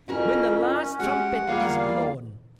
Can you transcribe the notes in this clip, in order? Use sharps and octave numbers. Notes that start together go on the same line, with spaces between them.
F2 C#4 E4 F#4 A#4
G#3 F#4 G4 F#5
E2 G3 A#3 F4 G#4 F5
D5